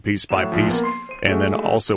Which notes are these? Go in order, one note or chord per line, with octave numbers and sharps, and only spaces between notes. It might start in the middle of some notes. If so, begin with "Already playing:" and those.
A2 F#3 E7
A#1 F3
A#3 B3
C6 C7
C5 D#7
G#3 A3 F#4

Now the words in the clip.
piece by piece, and then also